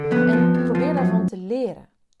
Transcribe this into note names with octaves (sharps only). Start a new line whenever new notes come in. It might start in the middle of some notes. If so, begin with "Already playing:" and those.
Already playing: D3
F2 B3
F3
F2
F3
F#2